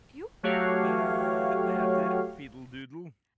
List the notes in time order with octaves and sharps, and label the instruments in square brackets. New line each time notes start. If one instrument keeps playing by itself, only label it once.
[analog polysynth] F#3 A3 F#4 G4 C#5 F5